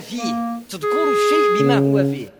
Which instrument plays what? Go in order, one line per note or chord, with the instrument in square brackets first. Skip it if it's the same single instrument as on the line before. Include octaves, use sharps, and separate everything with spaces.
[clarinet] A#3
G#4
[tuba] C#3